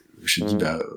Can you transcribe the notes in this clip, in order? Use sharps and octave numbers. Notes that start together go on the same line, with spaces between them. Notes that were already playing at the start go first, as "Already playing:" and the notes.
G#2